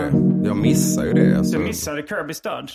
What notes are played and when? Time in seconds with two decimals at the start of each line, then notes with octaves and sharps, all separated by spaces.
0.11 D3 F#3 A#3 D#4
0.62 D3 F#3 A#3 D#4
1.13 D3 F#3 A#3 D#4